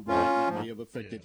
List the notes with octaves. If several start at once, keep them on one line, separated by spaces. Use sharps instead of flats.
F2 F3 C#4 F4
G#2 F3